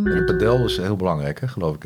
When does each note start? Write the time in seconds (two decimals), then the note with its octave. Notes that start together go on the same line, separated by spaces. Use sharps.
0.05 A#1 F#4 F#6 G6 A6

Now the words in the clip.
En de En padel is heel belangrijk, hè, geloof ik.